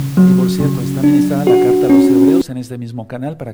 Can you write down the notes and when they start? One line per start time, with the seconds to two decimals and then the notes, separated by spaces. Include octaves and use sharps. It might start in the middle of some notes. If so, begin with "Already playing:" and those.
Already playing: C#3
0.17 F#3
0.60 C#3
1.03 D4
1.47 F#4
1.89 C#4